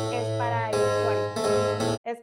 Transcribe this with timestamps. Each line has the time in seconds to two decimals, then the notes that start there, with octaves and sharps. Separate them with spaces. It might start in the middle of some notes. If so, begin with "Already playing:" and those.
Already playing: A2 A3
0.73 G#2 G#3
1.36 A3
1.44 G#2 G#3
1.80 A2 A3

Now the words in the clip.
es para el usuario. Es